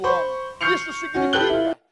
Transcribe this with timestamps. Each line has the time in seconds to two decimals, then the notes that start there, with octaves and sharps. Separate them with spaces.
0.04 C5 B5 C#6
0.61 C#6 F6 G6 C7 C#7 F7
1.15 C#4 F#4
1.33 G4 A4 B4 F#6 G7
1.50 E4 F4